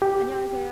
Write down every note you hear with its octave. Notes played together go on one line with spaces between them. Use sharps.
G4